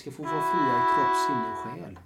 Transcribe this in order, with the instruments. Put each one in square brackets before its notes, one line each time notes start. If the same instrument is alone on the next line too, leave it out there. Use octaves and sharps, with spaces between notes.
[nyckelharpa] E4 F#4